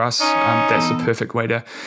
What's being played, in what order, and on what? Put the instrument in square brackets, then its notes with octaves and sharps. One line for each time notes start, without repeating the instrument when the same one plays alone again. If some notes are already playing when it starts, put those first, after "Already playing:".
[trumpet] C#4 [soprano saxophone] D#4
[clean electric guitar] E2 A4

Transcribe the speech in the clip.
us um, that's the perfect way to